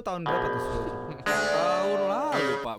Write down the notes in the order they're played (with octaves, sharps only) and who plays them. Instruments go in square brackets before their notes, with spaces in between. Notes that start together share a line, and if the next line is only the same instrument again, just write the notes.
[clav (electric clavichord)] A#1 B2
[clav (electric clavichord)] D2 G#3 [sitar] A3 D4
[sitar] C#3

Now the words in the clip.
tahun berapa tuh itu? Tahun lalu Pak